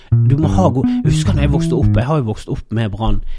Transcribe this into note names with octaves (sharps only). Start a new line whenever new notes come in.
A#2
G2
B3
D#3
G1
C2
E3
G#2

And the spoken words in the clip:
Du må ha god Jeg husker da jeg vokste opp. Jeg har jo vokst opp med Brann